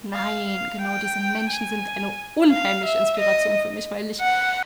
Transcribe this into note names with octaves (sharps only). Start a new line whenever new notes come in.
F5
F5
G5
G#5
F5
E5
D#5
F#5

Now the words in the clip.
Nein, genau diese Menschen sind eine unheimliche Inspiration für mich, weil ich